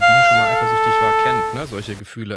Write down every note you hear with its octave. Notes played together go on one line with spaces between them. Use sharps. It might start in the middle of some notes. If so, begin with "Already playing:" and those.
Already playing: F5
A4